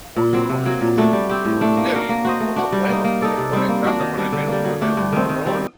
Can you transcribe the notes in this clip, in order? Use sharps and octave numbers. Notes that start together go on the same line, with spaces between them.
A#2
F#3 C4
C3
F#3 A#3
A#2
F#3 A3 D4
G3
C4 G4
A2
A3 D4
A#3
F#4 A#4
A#3
F#4 C5 D#5
A3
D4 F#4
G3
A#3 D#4
A#3
D#4 A4 D5
C3
G3 C4
A#3
D4 F#4
D#3
G3 D4
D3
G3 A#3
F#3
A3 D4 G4
G2
D#3 A3 C4
D#3
G3 C4 F#4